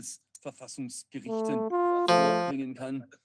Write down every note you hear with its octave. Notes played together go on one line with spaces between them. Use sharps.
A3
F4
F3 A3